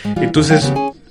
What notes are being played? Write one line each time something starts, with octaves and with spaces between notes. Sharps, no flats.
G#2 G#3
E3 G3 F4
E2 C#3
F#3 G#3 A3 A#4 F5 G5
C#3 F3 B3 G4
C#4 G#4 G#5